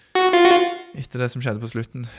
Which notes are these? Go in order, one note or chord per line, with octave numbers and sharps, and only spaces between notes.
F#4
F4
F#4
F4